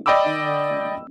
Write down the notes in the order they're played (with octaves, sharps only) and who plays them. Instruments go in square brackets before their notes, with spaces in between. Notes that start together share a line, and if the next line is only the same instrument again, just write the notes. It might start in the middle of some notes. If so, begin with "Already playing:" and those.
[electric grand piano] D5 D#5 G5 B5 D6 E6